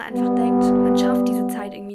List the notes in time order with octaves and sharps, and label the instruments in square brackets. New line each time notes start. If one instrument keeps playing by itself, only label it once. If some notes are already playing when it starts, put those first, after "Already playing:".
[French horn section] G3 B3